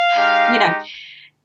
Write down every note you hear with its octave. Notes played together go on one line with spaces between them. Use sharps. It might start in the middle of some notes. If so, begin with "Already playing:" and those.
Already playing: F5
G#3 D#4 G4